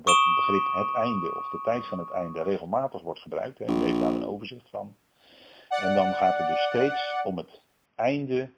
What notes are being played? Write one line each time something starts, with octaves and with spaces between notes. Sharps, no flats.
C#6 D#6 D7 E7 G7
A#1
D5 F#5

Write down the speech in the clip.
dat begrip het einde of de tijd van het einde regelmatig wordt gebruikt. Hè. U heeft daar een overzicht van. En dan gaat het dus steeds om het einde